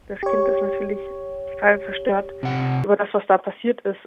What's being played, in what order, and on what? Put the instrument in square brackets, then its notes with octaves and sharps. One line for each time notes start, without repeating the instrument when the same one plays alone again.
[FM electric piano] G4 C#5
[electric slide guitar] C3 F#5